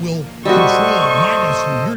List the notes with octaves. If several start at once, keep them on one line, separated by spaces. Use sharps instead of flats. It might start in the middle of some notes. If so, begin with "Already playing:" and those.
G3 F#4 A4 C5 D#5 C#6